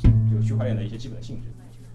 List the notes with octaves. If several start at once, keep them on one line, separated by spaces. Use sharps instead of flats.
A2 A3